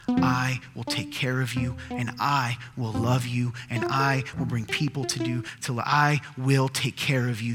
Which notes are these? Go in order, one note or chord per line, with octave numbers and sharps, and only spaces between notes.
B3
F2 D3 F3 C4
D4
E2 B2 C4
B3
G2 D3 F3 C4
E4
F4
A4
E2 C3 E3
G4
F4
E4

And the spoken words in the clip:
I will take care of you and I will love you and I will bring people to do till I will take care of you.